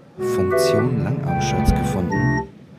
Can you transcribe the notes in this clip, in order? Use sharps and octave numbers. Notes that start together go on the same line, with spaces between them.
C#2 A#2 F#4
E2 D3 G4 B4 E5
C#3
C#2 A#2 G3 A3 B3 G5
F3
C#2 C3 A3 D4 A#6